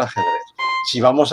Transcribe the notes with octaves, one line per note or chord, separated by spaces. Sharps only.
A#5
C6